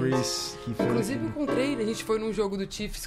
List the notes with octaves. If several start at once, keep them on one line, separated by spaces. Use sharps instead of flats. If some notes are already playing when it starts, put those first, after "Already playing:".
F4 G#4 C5 A5 C#6
G3 A#3 D4 E4 A4 E5
C3 D4 E4 G4 C#5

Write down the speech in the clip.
o Chris, que foi Inclusive, eu naquele encontrei, a gente foi num jogo do Chiefs